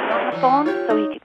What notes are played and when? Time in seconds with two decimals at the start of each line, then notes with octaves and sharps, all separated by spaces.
0.11 D5
0.32 E3 F#3
0.66 F4 G4 C#5
0.90 D#4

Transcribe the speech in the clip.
on the phone, so he could,